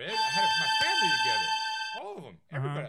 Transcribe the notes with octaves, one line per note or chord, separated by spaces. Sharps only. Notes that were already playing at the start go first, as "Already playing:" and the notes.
A5 G6